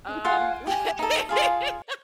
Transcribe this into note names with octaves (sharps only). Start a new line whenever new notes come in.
F4 F5 F#5 G#5
G4 G#5
D#4 A4
F4 G#4 F5